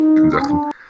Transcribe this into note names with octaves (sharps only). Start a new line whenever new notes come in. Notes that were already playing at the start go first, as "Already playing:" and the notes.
Already playing: D#4
C4
C#4
D4